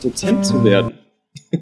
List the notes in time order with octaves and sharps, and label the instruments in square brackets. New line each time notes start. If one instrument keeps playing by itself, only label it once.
[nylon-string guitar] G3
A#2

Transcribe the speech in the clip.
Dozent zu werden?